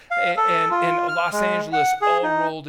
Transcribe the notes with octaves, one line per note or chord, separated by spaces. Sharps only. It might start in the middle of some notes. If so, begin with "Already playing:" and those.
F5
A4
F4
F6
G#3
F#5
G#4
D#4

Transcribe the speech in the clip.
and, and Los Angeles all rolled